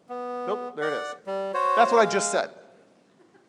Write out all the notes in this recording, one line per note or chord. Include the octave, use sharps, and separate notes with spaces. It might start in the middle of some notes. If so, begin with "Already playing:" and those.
B3
D5 F#5
G3
F#4 C5 C#5
G#3 F5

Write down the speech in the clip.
Nope, there it is. That's what I just said.